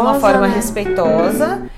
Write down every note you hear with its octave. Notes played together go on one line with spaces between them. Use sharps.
B1
G3
A2
B1
B1 F#4
A3 C4
E4
B2 D4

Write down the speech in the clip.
De uma forma né? respeitosa